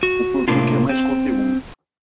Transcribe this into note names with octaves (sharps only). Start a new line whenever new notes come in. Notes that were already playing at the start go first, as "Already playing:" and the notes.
F#4
A2 C3 G#3 A#3 D4 F4
C4